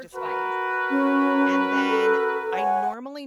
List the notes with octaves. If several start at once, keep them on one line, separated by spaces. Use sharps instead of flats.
F#4 A#4 B4
C#4
A4
C#5 F#5 G#5